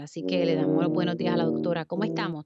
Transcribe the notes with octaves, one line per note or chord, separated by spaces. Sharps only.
F#2
D#3
A#2
D#2 A#2
D#2 E3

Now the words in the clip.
Así que le damos buenos días a la doctora. ¿Cómo estamos?